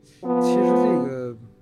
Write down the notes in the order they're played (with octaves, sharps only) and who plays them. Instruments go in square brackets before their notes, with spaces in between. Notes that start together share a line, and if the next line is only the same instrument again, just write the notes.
[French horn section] F3 B3